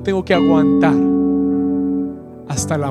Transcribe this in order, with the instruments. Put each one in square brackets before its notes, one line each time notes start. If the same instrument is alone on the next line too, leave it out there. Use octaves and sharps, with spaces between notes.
[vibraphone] G3 C#4 A4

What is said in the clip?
tengo que aguantar? Hasta la